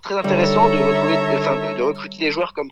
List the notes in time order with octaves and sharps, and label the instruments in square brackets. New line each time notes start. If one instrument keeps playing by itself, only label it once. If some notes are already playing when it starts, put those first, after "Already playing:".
[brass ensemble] D3 D#3 A4 [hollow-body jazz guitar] G3 [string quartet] C#5 E5 A#5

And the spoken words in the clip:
très intéressant de retrouver, enfin, de, de recruter des joueurs comme